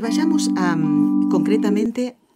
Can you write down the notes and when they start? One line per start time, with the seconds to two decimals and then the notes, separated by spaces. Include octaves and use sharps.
0.04 G3 B3 D4
0.82 G3 B3 D4
1.60 B3 D#4 G#4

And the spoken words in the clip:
vayamos concretamente